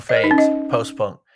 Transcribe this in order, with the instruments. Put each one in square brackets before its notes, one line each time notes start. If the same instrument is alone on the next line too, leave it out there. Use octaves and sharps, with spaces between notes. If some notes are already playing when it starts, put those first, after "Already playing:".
[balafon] D#5
A#4
D#4
C#4
D#5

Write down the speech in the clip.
Fades, post punk.